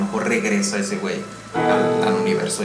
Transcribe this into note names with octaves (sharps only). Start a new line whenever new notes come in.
B2 E3 A4 A#4 D#5 F#5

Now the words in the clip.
mejor regresa ese güey al, al universo